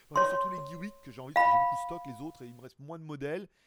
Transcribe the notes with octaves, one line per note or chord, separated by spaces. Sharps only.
C#5 C6
F5 B5